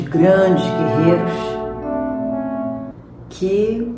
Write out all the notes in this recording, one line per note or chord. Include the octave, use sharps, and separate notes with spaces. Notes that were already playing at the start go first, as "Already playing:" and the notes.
A3 D4 F#4 F#5
A3 C4 D4 E5
C#4